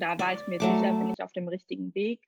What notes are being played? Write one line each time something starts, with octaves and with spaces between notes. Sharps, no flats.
D5
F#3 A3 D6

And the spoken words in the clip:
Da war ich mir sicher, bin ich auf dem richtigen Weg.